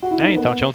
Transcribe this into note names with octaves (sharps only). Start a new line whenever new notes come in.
F#4
E4
D#4
A#3
B3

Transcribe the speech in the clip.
É, então tinha uns